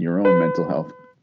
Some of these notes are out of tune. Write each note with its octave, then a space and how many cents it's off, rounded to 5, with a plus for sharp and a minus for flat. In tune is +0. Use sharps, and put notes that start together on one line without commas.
B4 +35